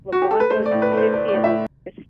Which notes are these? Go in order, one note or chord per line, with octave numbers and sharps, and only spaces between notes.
F#4
G4
A4
B4
A3 C5
D5
A2
B4
A3
C5
A3 D5
D5
A2
E5